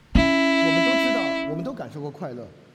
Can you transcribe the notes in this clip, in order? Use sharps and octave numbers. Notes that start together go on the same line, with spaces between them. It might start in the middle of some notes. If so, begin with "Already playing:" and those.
C#4 E4